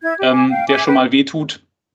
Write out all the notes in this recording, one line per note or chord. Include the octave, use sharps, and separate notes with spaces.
E4 G#6
G4
G#5 D6
F5 G5
E5 G#5 D6
B4 G5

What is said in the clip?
ähm, der schon mal wehtut.